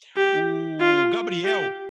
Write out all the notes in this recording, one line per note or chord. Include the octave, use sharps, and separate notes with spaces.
G4
F4
G4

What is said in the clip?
O Gabriel,